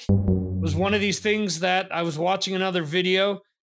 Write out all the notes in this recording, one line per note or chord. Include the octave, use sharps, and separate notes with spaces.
G2
F#2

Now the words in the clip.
It was one of these things that I was watching another video